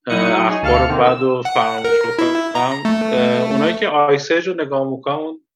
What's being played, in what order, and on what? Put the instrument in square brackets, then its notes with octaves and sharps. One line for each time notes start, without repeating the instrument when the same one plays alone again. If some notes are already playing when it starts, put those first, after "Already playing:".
[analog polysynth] F#3 D#4 E4 D#6 F#6 C#7
D#4 G#4 C#5
D2 A4 F5 F6 C#7
D3 D#3 A#3 C4
E6
[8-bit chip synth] F#5
A#4
E4
A#5
A3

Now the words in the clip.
اخبار بد و فراموش بکنم. اونایی که آیسیج رو نگاه می‌کنن